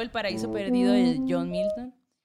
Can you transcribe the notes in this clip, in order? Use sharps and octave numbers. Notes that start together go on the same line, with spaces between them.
A2
B3
C4
D#5